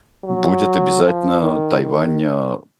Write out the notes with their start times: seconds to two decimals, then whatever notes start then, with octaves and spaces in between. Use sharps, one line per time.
0.24 F#3
1.03 F3
1.42 D#3
1.81 D#3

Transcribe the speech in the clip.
будет обязательно Тайвань